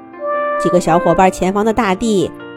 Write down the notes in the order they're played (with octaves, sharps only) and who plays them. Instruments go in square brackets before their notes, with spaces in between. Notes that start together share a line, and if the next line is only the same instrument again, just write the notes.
[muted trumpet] D5
C5